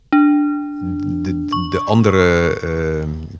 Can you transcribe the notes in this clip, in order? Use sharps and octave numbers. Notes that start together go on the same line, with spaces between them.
D4
C#6